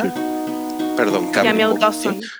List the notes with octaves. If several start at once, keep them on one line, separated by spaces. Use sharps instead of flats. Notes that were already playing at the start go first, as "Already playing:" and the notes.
Already playing: B3
D#4 F#4
B3
D#4 F#4
F3
A#3 D#4